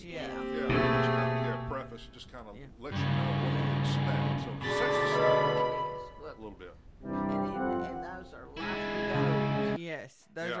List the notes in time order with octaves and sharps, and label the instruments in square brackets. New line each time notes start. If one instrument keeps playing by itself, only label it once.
[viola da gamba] A#3 C4 G4
[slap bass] B2 [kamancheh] A3 G#4
[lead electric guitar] G2 C#3
[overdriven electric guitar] B2 D3 [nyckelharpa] G#4 D5 [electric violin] A6 B6
[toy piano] B4 C#5 D#5 [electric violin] B5
[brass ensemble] G2 C3 E3 G3
F2 C4 F4 F#5
[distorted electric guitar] G#3 E4
[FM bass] C#3